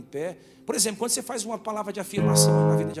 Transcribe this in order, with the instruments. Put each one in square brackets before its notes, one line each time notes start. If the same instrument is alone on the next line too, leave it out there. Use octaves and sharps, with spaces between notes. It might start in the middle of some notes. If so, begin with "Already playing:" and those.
[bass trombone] G#2 [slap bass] D#3